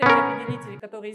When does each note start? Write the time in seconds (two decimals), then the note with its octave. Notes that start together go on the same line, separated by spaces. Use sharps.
0.02 B3
0.06 C#4
0.10 A#4